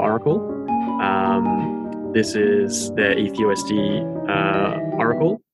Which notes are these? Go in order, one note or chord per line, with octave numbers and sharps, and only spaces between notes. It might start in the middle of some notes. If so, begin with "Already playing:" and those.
Already playing: G2 G5
G2
G#3
C#4
A#3 G#5
C#4 B5
A#3 A#5
A#3 A#5
D#4 G#5
G3
D#4
G2
E4
A#3
G2
G2
C#4
G3
G3 B5
C#4
E3 C#5
E3
D#4
E3
G3 D#5
D#3 E5
G3 G5
B3 E5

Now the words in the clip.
oracle. Um, this is the ETH USD uh, oracle